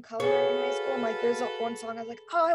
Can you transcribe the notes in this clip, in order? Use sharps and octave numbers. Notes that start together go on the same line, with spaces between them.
F#4 G#4 A4 B4 C#5 F5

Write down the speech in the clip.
color guard in high school and like there's one song i was like oh i